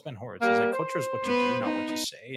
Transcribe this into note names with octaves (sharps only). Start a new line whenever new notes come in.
G3 A#3
C5
B3 B4
B3 D#4